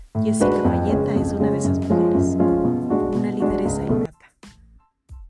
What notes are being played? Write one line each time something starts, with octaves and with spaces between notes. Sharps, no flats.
A2
G#3 D4 F#4 B4
F2
C#3 G#3 C#4
F2
C#3 G#3 C#4
F#2
F3 G#3 C#4 F4
F#2
F3 G#3 C#4 F4
B2
G#3 D4 F#4
B2
G#3 D4 F#4
C#2
B2 A3